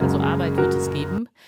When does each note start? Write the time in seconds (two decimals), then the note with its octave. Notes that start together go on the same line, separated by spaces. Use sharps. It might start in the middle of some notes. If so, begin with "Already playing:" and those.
Already playing: F#1 F#2 C#3 G#3 F#4 A#4
0.22 G#4
0.58 F#4 A#4